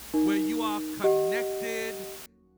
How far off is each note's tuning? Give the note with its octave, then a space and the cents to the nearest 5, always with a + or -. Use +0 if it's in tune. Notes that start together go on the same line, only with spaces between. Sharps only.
D#4 +0 A#4 +15
G4 -20 D#5 +0 F#5 +0